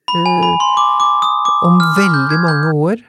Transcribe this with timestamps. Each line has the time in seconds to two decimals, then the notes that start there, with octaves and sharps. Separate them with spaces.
0.08 B5
0.26 G#5
0.43 B5
0.60 C6
0.77 D6
1.00 D6
1.22 D#6
1.45 D6
1.80 F6
1.97 F6
2.14 G6
2.30 G#6
2.48 G6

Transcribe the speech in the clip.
eh, om veldig mange år,